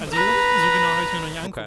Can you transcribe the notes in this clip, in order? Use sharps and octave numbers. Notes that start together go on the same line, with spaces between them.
B4 A#5